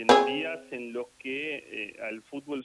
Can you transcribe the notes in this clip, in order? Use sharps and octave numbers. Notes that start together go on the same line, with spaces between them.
C4 G#4 C#5